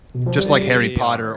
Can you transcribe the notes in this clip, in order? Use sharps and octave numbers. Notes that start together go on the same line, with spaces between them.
B2
F3
G3